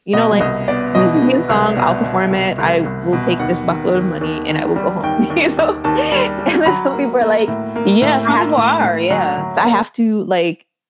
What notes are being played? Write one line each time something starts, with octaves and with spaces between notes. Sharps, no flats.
B2 D#5
C2 D#5
B3 D5
B2 D#5
B3
C2
B2
B2
C2
C2
C2
B2
D#2 F#5
D#3
D#2
D#2
D#3
G3
D#2 G5
D#2
D#2
D#2 A5
G3
G3
F#3 B5
A#3
A#3
A2
A#3
A2
A#3
A2
A2
F#3
F#3
A#3